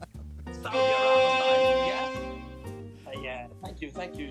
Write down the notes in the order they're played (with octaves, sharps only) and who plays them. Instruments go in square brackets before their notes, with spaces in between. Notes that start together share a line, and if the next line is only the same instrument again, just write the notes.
[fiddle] C4 C5